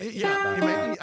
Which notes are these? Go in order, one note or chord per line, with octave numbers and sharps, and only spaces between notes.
G4
D#4